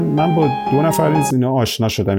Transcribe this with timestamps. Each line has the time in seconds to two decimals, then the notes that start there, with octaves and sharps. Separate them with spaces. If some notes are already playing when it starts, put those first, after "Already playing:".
Already playing: C#3 E3 G#3
0.18 G5
0.30 G#3
0.42 G#5
0.66 G3 G#5
0.90 A#5
1.04 C#3
1.15 G#5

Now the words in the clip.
من با دو نفر از اینا آشنا شدم.